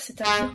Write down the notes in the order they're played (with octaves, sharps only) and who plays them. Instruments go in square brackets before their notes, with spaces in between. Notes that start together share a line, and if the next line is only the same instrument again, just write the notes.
[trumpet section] G#3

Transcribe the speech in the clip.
c'est-à-dire